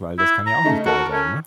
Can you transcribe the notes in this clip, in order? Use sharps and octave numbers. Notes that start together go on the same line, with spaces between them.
E4
A#5
C#3 A3 D#4
F#4 A4 A#4
C#4